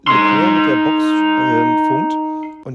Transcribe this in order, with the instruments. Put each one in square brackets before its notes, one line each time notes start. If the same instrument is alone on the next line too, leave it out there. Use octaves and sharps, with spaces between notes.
[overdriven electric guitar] D#4 C6